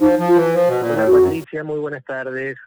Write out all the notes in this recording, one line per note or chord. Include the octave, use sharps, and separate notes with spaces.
F3 D#4
F3
F4
E3
F3
B2
A#2
A2
F2 F#4
F#2